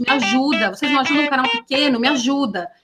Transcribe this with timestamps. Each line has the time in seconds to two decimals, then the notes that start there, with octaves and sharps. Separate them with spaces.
0.08 A4
0.23 G4
0.53 E4
0.84 D4
1.06 E4
1.15 D4
1.45 A#4
1.75 C5
2.06 E5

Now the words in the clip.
me ajuda, vocês não ajudam um canal pequeno, me ajuda.